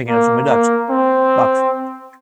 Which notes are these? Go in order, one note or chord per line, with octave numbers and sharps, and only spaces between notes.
A#3
A#3
C4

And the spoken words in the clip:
εκείνο το σημείο. Εντάξει. Εντάξει.